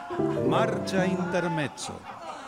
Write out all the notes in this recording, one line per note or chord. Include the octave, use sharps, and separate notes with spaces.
F4
D2 E4 G4
A#4 D5
C3 F3
C5 E5
G2
F3